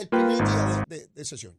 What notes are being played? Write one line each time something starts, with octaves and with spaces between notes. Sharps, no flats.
A#3 F4 B4 G5
G#1 G#2